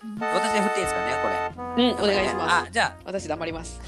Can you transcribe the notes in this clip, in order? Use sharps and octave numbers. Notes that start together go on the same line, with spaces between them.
A4 D#5 F#5 A5
B3
B3 F4 G#4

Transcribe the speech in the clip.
私で振っていいですかね、これ。うん、お願いします。あ、じゃ私黙ります。